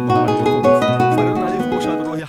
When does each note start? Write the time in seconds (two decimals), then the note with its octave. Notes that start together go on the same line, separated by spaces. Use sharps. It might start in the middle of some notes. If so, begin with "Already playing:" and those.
Already playing: B2
0.10 F#4
0.15 D#4
0.28 G#4
0.39 B2
0.46 G#4
0.64 B3 G#4 C#5
0.81 B4 D#5
0.88 B2
1.00 F#4 B4
1.12 D#4
1.18 G#4
1.35 D#2 F#4
1.59 B3
1.72 G#4
1.84 D#4